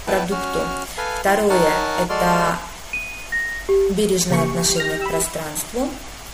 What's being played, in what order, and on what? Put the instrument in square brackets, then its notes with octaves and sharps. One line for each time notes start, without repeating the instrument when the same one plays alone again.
[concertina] B3 E4 B4 G5 A5
C#4 F#4 F6
A4 B4 F5 G#5
E4 C6
D#4 A#4 C#5 F#5 G#5 A5
G#3 F#4 A4 D5 C6 F6
[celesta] D#7
A#6
G4
[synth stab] C#3 A#3 C#6 [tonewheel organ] G4
[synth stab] F6 A#6
B5 E6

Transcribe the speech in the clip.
продукту. Второе– это бережное отношение к пространству,